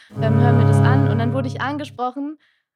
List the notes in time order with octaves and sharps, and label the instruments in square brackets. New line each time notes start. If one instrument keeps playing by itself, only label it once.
[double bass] G#2 C#3